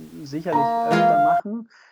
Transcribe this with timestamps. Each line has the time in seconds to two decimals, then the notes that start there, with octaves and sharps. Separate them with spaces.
0.52 A#3 A#5
0.91 E3 G#3 F4 F5